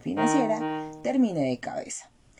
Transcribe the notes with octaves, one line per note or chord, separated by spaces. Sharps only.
D#3
D#3